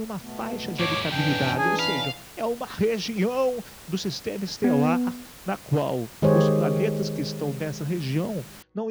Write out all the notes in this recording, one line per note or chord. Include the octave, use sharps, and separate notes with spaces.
B2 A3 B3
F2 A2 C#5 D6
E3 C#4 D4 G5
G#4 G#5
F5 B5
B3
D#3 G#3 G4 G#4 C5 C#5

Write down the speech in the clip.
uma faixa de habitabilidade, ou seja, é uma região do sistema estelar na qual os planetas que estão nessa região não